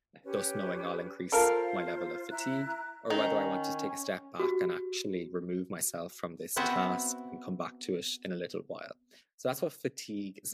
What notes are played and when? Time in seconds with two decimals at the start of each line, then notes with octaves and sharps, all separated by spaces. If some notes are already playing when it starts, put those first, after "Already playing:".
0.24 C#4 G4 B4
1.32 F4 A4 A#4 C5 F5
2.29 E4 A#5 F#6
3.10 D#3 C#4
4.39 F#4 G4
6.56 B3 C4 E4 F#4 F#5